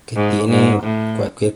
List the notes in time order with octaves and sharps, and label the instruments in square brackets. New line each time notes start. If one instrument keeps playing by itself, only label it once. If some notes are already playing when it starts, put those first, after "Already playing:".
[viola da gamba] G#2
G#2
A2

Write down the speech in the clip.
que tiene cualquier